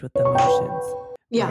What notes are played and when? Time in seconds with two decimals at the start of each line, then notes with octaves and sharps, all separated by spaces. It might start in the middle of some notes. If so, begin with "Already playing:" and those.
0.15 C#5
0.25 C#6
0.35 G5
0.45 B4